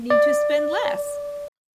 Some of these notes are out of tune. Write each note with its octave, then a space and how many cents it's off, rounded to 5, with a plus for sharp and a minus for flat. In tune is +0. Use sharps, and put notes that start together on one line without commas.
D5 +15
D5 -20